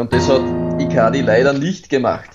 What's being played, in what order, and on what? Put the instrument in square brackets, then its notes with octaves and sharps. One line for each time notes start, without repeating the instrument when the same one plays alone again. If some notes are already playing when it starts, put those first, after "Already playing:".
[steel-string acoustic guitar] E2 A2 F3 D#5 A#5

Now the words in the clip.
Und das hat Icardi leider nicht gemacht.